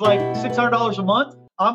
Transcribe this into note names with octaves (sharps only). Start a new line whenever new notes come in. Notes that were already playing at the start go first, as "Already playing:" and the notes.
B2 G4
E4
A3
B4